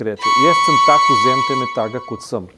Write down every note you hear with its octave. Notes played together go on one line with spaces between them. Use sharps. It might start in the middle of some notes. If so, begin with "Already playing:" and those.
B5 C#6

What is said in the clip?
reče: Jaz sem tak, vzemite me tako, kot sem.